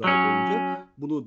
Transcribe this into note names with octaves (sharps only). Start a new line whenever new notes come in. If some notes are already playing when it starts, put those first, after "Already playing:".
F#3 C#4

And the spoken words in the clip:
ay boyunca bunu